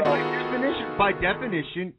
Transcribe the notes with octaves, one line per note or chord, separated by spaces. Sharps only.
D#3 B3 F4 F#4 G#4 A4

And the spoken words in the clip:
by definition, by definition,